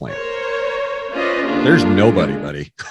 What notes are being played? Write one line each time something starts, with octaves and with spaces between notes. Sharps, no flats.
A#4 C5 C#5
C#4 F4 B4 C5 D5 D#5
D3 A#3 D4 F4 G4 A#4
G#3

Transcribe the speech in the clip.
land. There's nobody, buddy.